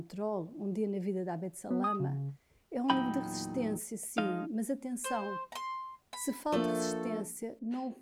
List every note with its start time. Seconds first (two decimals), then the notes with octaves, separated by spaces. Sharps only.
1.71 B3
1.84 D#6
2.00 C#3
2.90 E2 A#2 F#3 D#4 G5 B5
4.18 F3 G#3 D#4 F5
5.04 C5
5.52 A#5 C6
6.13 B5
6.52 F3 A3 A#3 D4 A4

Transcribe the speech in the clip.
Troll, Um Dia na Vida da Abed Salama, é um livro de resistência, sim, mas atenção, se falo de resistência, não